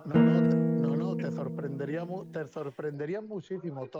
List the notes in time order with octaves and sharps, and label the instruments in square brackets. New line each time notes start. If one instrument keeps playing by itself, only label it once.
[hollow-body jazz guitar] E3 A#3